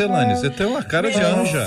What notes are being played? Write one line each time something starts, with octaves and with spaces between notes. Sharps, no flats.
B3
G#3
F#3